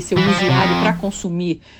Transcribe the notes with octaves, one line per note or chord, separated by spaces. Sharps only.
E3
F3
G3
C3
F2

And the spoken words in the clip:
seu usuário para consumir